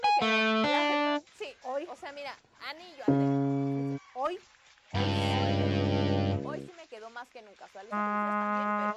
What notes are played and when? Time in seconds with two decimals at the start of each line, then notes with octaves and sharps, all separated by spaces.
0.04 G#5
0.22 A3
0.64 D4
3.08 C#3
4.95 C#2 G2
7.92 G#3